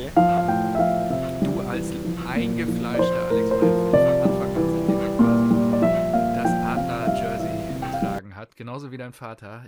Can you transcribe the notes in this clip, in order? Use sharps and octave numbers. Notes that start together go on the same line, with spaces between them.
F3 F5
F5
A2 G5
E5
F3 F5
C3 E5
G3
E3
F3
A#2
F3
D5
F3 C5
A2 A#4
C5
F3 A#4
C3 D5
G3
E3
G3
A#2
G3
D5
F3 E5
A#2 F5
F3 G5
C3 F5
E5
G3 F5
E3 E5
C3
G5
F5
G3